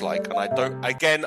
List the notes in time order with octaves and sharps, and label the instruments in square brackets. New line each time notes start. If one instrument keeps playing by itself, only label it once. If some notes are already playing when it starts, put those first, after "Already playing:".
Already playing: [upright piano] G3
[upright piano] A3 [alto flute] D5
[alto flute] F5
[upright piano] C3 [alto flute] E5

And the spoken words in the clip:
like, and I don't. Again,